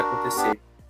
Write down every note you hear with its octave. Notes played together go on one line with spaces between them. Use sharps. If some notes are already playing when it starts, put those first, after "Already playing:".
Already playing: D4 F#4 A#4
B3 D4 G4